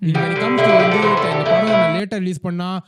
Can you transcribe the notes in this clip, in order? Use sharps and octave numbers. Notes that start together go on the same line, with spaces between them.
G3 G4
D3
D3 E4
E4
D3 G4
A4
E3 C5
A4
A3
G4
A3 E4
A3 E4